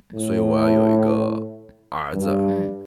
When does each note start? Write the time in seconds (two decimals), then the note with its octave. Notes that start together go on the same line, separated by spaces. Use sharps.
0.14 A2
2.13 G2